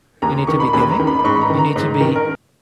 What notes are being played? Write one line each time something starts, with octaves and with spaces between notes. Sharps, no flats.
D#2 A#5
D#3 C#6
B5
D#2 B5
A#5
D#3
B5
B5
G#2 C#6
B5
A#5
D#3
A#5
G#2
D#3
A#4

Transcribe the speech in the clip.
you need to be giving. You need to be,